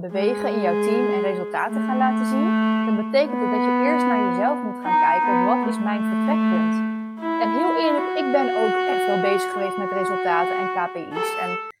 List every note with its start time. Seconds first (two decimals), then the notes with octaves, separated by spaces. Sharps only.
0.12 G#3
1.69 A3
3.26 B3
4.83 D#4
5.23 B3
5.62 A3
7.20 E4
7.98 F#4
9.55 F#4
11.13 A4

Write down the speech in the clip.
bewegen in jouw team en resultaten gaan laten zien, dan betekent het dat je eerst naar jezelf moet gaan kijken, wat is mijn vertrekpunt? En heel eerlijk, ik ben ook echt wel bezig geweest met resultaten en KPI's. En